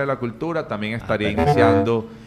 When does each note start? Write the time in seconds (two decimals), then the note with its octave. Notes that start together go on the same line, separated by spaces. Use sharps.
1.37 E2
1.46 D3
1.54 G2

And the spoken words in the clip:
de la Cultura, también ah, estaría iniciando